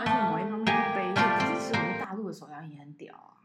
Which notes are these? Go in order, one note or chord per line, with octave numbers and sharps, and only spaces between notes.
A3
A#3 G4 G#5
G3 A3 F4 C5 D5
C4
A#3 C5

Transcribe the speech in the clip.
而且某一方面，一杯，哎，可是其实我觉得大陆的手摇饮很屌啊。